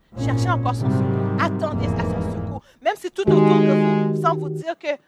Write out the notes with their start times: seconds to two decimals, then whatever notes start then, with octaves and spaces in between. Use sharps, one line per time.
0.15 G#1 A#2 C#4
0.79 G#2 C3 D#3 F#3 G3
1.71 F1 E2 G#2 E3 A#3
3.27 D#3 G#3 F#4 G4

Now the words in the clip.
Cherchez encore son secours. Attendez à son secours. Même si tout autour de vous semble vous dire que